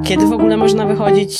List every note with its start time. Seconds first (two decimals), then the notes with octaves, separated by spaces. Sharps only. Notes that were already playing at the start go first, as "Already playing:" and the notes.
Already playing: D#2 D#3
0.16 D#4
0.39 E4
0.61 G4
0.84 G4
1.06 G4